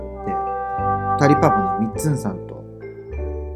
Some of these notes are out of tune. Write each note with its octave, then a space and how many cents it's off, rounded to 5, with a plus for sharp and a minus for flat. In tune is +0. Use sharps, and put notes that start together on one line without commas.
G4 -5